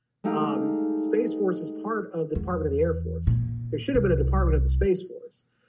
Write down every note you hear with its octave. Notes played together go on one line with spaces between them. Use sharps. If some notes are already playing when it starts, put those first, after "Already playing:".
G#3 A3 D#4 G4 G#4 F5
E2
A#2
C2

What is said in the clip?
Um, Space Force is part of the Department of the Air Force. There should have been a Department of the Space Force.